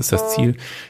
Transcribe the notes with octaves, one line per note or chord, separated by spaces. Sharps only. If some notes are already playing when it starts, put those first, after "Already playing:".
A3